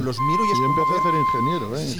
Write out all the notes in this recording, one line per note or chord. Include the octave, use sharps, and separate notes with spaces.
C6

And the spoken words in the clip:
los miro y es Y yo como empecé a ser ingeniero, ¿eh? Sí,